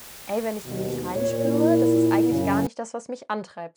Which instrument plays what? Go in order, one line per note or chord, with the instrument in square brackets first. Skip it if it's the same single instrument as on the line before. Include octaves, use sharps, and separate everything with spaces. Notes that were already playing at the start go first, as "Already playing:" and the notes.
[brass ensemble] D#2 G#2 B2
[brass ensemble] A#2 [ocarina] C#5
[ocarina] E4
[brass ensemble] F#2 C#3